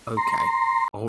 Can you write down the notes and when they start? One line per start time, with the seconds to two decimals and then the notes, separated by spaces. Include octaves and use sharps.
0.17 A#5 C6